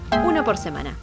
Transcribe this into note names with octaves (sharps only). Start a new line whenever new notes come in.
G#3 A#3 G#4 E5 G5 C6